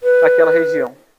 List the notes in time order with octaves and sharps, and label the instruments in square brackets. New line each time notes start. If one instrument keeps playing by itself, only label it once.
[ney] B4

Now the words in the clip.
naquela região.